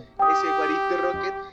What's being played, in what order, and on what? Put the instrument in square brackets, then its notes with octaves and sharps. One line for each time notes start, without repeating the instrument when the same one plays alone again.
[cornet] G4 [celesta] G5 D#6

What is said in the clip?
ese What If de Rocket,